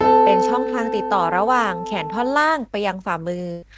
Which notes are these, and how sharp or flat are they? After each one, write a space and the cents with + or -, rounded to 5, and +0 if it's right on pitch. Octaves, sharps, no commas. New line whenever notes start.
C4 -40 A4 +0